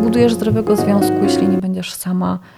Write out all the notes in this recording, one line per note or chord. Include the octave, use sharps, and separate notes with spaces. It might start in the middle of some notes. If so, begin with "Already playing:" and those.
Already playing: F#2 F3 F4 G#4
G#4
G#2 D#3 F#3 D#4 F#4
D#4 F#4
C#4 F4